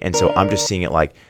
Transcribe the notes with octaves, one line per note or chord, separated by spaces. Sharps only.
D3 A#4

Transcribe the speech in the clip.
And so I'm just seeing it like